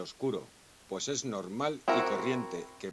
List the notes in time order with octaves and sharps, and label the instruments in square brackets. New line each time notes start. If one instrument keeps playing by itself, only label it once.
[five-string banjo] C4 E4 F#4 A#4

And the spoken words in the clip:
oscuro, pues es normal y corriente que